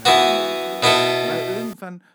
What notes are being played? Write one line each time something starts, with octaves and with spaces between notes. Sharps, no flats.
E3 B3 F#4
B2 B3 E4 A4